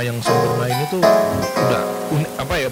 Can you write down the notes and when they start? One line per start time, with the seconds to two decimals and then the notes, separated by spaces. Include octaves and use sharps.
0.25 D3 D#3 F#3 G#3 D#4 F4
0.70 F#5 G5 A5 B5
1.03 E3 F#3 G#3 A3 D4 D#4
1.42 G4 C5
1.56 G#2 B2 F#3 D#4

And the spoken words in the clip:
yang sempurna ini tuh udah unik apa ya